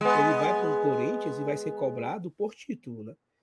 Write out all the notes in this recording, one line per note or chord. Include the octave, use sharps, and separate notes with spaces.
G#3 B3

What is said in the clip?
Ele vai para um Corinthians e vai ser cobrado por título, né?